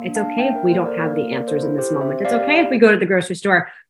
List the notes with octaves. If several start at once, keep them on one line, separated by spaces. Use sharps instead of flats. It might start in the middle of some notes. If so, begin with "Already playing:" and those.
Already playing: A#3
D4
F5 A5
D4
A#3 E5 G5
A#3 A#4
A#3 C5
A4 A#4 D5
A#3
A#4
A#3
A#3 A#4 D5
A4 C5
E4
G4 C5
C4
C5 E5
C4
G4 D5 F5
G4
E4